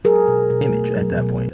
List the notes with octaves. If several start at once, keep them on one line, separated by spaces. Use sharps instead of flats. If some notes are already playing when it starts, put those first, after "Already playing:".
F#3 G#4 A#4
B2
B2
A3
F#3
B2